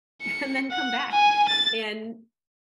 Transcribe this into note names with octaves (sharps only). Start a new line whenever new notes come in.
C#7
F#5
G#5
A6